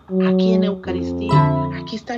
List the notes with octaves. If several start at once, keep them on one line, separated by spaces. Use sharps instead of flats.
F#3
F2
D3 E5 B5